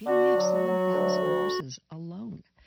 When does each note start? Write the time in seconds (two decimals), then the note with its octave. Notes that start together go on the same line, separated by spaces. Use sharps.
0.06 D3 F#4
0.34 F#3
0.49 F#4
0.65 F#3
0.94 D2
1.22 D2